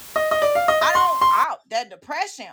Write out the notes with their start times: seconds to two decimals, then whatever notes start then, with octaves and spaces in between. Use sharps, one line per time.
0.16 D#5
0.31 D#5
0.42 D5
0.55 F5
0.68 D#5
0.81 D#5
0.95 C6
1.21 C6